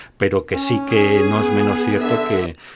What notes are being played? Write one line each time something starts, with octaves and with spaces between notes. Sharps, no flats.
C#4
G#4
B3
D3 E5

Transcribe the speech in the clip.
pero que sí que no es menos cierto que,